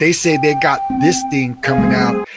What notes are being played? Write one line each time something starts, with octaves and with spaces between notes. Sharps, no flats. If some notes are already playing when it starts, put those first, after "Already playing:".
G5
C4
G#4 F5
G3 A3 C4